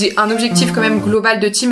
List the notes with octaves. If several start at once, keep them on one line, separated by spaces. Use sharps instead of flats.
E7
F5
F3
D4
G#2